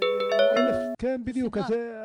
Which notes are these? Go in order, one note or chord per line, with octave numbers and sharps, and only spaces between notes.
G#4 B4
B4
G#4 E5
C#5
B3 E5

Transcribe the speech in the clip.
אלף, כן, בדיוק, אז